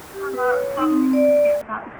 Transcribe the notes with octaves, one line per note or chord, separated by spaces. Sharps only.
G4
B4
C#5
D#4
C4
D5